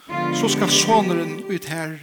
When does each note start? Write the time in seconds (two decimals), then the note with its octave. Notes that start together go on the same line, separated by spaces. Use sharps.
0.10 D3 F3 G#3 B3 F4
0.48 G4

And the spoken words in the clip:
så skal soneren ut her